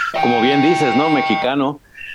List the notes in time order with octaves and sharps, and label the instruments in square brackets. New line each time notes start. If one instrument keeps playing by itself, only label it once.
[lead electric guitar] D#5 G5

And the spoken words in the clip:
como bien dices, ¿no? Mexicano.